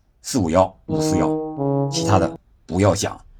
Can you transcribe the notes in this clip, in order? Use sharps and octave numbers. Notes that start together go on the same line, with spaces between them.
D#3
C#3
E3